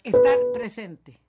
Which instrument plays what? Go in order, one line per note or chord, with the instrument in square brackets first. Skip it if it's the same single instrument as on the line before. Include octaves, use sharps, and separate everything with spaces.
[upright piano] B4